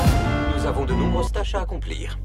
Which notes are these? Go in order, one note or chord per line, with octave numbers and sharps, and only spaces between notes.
A3 D4
F2 A#2 F3 F#3 B5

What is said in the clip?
Nous avons de nombreuses tâches à accomplir.